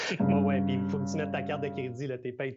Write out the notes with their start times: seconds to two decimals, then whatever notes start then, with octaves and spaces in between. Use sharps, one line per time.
0.20 G2 C#3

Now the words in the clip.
oui, ouais, puis il faut que tu mettes ta carte de crédit, t'es payé tout